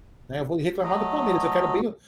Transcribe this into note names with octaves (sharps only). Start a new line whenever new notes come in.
F#3 A3 D#5